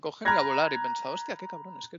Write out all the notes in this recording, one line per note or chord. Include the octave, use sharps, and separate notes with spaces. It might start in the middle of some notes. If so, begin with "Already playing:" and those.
A#5 B5 F6 F#6 G#6 A#6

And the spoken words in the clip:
cogen y a volar. Y pensaba, hostia, qué cabrones, qué